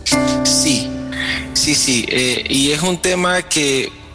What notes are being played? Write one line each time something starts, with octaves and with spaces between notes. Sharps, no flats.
C3 D4 C7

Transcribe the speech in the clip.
Sí, sí, sí, eh, y es un tema que